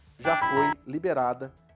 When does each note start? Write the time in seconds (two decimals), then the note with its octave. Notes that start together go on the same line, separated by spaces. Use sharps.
0.25 D4 G5
0.41 E4 B5
0.57 A#5